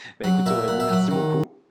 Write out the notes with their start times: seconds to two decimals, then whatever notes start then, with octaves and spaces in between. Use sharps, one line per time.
0.24 F#3 F#5
0.46 A#2 E5
0.68 A#2 F#5
0.80 E5
0.89 F#3 F#5
1.11 D#3